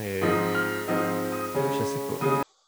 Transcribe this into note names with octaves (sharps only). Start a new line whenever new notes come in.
G#2 F3 C4 D#4 D#6
F6
G#2 F3 C4 D#4 D#6
D#6
C#3 G#3 C#4
C#3 G#3 C#4 D#6